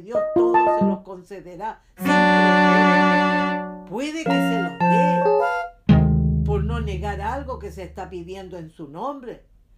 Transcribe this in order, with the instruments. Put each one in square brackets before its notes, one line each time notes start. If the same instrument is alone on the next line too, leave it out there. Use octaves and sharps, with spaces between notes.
[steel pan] D#5
F4
A5
D#5
G3
[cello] F#3 D4
[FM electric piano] F3 C#4 [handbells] A#4 A#5 [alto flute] F5
[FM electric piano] F3 [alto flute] C5 [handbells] A5
[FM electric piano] G#4 C#5
[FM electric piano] B4 [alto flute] F5
[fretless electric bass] D2 C3 D#3 G#3